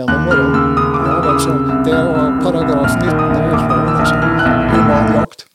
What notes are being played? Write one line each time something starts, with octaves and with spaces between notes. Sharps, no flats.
D#2 F#6
C#3 F6
D#2 E6
C#3 D#6
D6
E3
E6
D#6
C#3 E6
D#6
C3 E6
C2 E6
C2 F6
C3 E6
D#3
C2
A#1 F6
D#3
D#6
A#1
A#1 D6
D#6
D#3
E6
A#1
F6
E3 F6
F#6
B1
A2
E6
A2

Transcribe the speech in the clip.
igjen om morgenen. Ja vel, så Det var paragraf 19 i viltloven, altså. Human jakt.